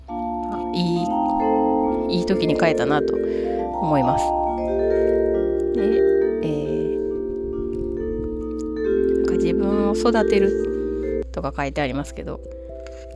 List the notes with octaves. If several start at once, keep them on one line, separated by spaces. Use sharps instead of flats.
A#3 D4 F4 F5 A5
A#3 D4 F4
A3 C4 D#4 F5 A5
G5 A#5
A3 C4 D#4 A4 C5
A#3 D4 F4
A#3 D4 F4 A4 C5
C5 D#5
A#4 D5
A3 C4 F4 A4
G4 A#4
A3 C4 F4 A#4 D5
D5 F5
G3 D4 F4 F5 A5
G5 A#5
F5 A5
G3 D4 F4 D#5 G5
A#3 F4
C5 D#5
G4
A4
A#3 F4 G4 A#4
G3 D4 F4
G3 D4 F4 G4 A#4
G4 A#4
G4
A#3 D#4 A4
A#3 D#4 G4
A#3 D4 F4
A#3 D4 F4
A#3 D#4 A4
A#3 D#4
A4
A3 C4 F4 G4
A3 C4 F4
A3 D4 F4 A4
A3 D4 F4 G4 A#4
A#3 D#4
A#3 D#4 A4 C5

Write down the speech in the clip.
いい、いい時に変えたなと思います。で、えー、なんか自分を育てるとか書いてありますけど、